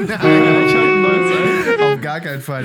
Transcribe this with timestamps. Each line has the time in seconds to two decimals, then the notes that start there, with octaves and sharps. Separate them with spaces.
0.23 D#3 F#4
1.00 F3
1.65 A#4
1.77 G#4